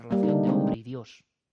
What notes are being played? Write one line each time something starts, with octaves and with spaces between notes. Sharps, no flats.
G3 A#3
D#4
D3 D4
G#3 C4